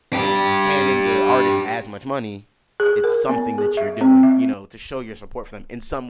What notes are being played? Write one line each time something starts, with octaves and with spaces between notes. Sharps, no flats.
D4 G4
G#4
A#4
B3
G#4
E5
C4
E5